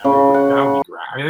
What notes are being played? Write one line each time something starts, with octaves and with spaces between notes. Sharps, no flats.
C#3
F#5